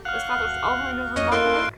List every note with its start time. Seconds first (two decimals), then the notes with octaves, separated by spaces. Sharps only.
0.05 F5 F#5 F6 F#6
1.16 F2 C#4 C#5 D#5
1.32 A#3 E4 A4 C6 F#6 D7